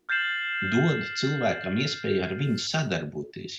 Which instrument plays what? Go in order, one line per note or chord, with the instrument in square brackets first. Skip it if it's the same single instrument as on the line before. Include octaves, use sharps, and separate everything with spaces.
[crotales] F6 G6 A6 C7 E7 F#7